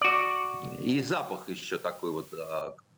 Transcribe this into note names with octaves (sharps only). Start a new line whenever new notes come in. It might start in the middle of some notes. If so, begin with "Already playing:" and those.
F#4 D5